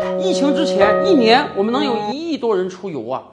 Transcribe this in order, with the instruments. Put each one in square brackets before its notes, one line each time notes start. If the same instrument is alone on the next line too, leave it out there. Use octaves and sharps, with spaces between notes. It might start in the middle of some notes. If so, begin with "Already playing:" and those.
Already playing: [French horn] F#3 [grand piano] D#5
[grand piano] D#5
[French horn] G#3